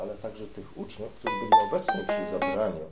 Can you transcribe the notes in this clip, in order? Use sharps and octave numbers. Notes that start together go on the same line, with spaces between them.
B4
A5
G5
G#3
C#4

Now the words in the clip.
ale także tych uczniów, którzy byli obecni przy zabraniu